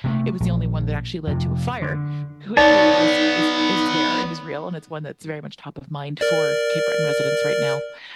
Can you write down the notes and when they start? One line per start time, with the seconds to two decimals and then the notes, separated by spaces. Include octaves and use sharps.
0.04 C3 G#3 A3
0.40 A#1
1.27 F2 C3
1.82 D3
2.57 B3 D#4 C#5 D5 A5
6.21 A#4 D5